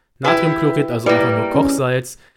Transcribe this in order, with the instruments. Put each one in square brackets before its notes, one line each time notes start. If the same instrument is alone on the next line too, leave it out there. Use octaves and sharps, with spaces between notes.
[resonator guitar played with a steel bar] E4 G4 B4
[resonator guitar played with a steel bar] G3 A#3 [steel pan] E4 B4 D5
[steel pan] C#4